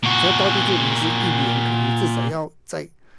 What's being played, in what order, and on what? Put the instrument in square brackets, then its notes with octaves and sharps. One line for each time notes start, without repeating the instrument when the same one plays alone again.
[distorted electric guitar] A#2 F#4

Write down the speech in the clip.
所以高地住民是一年可能至少要在